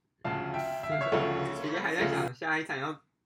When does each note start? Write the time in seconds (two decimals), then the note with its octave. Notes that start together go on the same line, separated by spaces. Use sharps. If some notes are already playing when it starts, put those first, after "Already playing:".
0.24 D2 C#3 F3 F5 A5
0.54 E5 G5
0.83 E5
0.92 F5
1.01 C#5 E5
1.12 D2 C#3 F3 A4 C#5
2.00 D2 C#3 F3 F4 A4